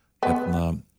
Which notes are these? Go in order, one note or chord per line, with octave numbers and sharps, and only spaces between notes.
B3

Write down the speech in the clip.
hérna,